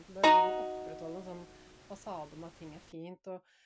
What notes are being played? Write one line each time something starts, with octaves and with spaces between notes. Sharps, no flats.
D#4 F#4 A#5